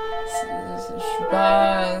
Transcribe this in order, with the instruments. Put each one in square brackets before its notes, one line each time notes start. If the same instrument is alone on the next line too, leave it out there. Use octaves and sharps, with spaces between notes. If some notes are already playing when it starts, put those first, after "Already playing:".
Already playing: [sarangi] A4
[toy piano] F5
F5
A#4
A#4
[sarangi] A4 [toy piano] G#5
[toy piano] B4
[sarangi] E4
[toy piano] E5
[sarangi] E4
[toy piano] B5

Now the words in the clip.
Je suis pas.